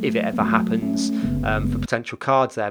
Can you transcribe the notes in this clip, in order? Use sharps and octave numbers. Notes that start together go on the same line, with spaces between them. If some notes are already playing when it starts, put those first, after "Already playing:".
Already playing: F#3 A3
B3
F#3 A3
A3 C#4
F#1 E2 C#3 G#3 B3
G#3 B3